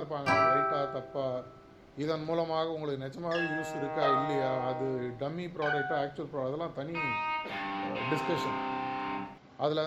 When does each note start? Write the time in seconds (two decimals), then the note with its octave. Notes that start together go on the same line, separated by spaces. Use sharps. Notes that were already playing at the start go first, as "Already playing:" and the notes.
0.26 E4 G4
3.31 D#3 G#6 E7
4.02 D#5
5.62 F#5 F#6
6.95 D#4
7.50 G2
7.96 G2 C3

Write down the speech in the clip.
இருப்பாங்க. அது ரைட்டா தப்பா? இதன் மூலமாக உங்களுக்கு நிஜமாகவே யூஸ் இருக்கா இல்லையா? அது டம்மி ப்ராடக்டாக ஆக்சுவல் ப்ராடக்ட் அதெல்லாம் தனி டிஸ்கஷன் அதில்